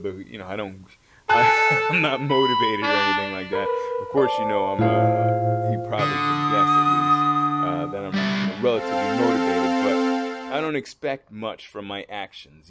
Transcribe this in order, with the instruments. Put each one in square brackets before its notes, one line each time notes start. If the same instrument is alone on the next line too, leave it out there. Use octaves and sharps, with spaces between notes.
[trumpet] A4 [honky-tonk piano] G#5 A5 F#6
[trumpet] B5
D4
[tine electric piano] A#4 B4 B5
[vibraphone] C5 A5 [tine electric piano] D5
[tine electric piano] A2 F5 [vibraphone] F4 G#4 C5
[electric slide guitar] D3 [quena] D#6
[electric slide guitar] G3 D5 E5
[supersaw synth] C4 A4 F5